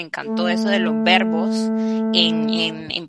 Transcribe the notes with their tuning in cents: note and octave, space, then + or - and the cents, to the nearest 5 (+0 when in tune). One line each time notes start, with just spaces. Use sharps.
A3 +10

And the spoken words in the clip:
encantó eso de los verbos en, en, en